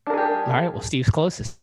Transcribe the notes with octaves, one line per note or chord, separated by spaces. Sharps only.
D4 G4 G#4 A#4